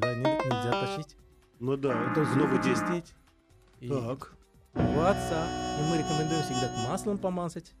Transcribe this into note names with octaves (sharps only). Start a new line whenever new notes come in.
D#5
D#4
C5
B3
G3
F3 G#3 A3 D4 D#4
B1 E2 F#4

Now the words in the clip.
да, не- нельзя тащить. Ну да, Потом в зубы новый день. чистить. И Так. умываться. И мы рекомендуем всегда к маслом помазать.